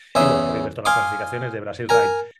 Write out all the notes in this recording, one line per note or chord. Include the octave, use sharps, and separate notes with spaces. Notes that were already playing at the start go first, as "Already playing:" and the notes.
E2 C#3 E5 D#6
F5 G#5 C6 D6 D#6
A#4 G#5 A#5